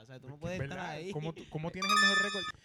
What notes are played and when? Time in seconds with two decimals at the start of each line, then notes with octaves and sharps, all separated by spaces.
1.82 D6
1.89 D#6
1.96 A6